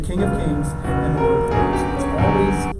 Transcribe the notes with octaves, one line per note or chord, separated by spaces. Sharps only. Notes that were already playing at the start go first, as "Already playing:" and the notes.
F1 D#2 C#3 E3 F4
F1 D#2 C#3 E3 F#4
A#4
G1 F#2 D3 F#3 G#4
G4
C#4
G1 F#2 D3 F#3